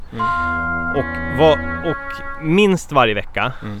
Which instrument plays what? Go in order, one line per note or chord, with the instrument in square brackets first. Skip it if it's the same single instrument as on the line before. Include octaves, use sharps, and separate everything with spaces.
[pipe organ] E2 [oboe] F5 [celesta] C6
[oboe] C#4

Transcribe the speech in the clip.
Mm. Och, vad, och minst varje vecka Mm.